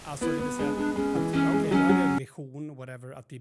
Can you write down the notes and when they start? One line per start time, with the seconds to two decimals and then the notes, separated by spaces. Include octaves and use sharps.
0.21 B3 E4
0.40 B3
0.59 G#3 D4
0.77 G#3 D4
0.96 G#3 C#4
1.15 E3
1.33 E3 C#4
1.52 G#3
1.71 F#3 C#4
1.89 F#3